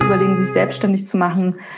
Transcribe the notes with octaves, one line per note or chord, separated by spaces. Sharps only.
C3 G#4